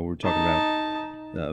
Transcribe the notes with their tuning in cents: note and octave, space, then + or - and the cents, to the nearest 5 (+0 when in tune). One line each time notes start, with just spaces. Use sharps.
D#4 +0 A5 +0